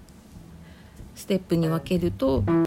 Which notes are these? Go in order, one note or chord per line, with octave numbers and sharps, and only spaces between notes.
E3
B2
B2
C#3
B2
F#2
G2
E2
G2
E3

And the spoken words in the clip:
ステップに分けると